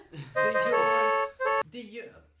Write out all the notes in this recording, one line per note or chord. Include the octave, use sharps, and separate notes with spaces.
C5 D#5
C5 D#5
D#5
A4 C#5
C5
A4 C#5